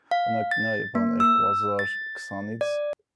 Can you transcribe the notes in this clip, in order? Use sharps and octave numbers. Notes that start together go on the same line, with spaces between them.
F5
A6
A#3
E6
A6
D5